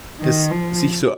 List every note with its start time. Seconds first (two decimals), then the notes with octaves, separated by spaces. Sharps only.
0.20 D#3
0.51 F3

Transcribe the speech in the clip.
das sich so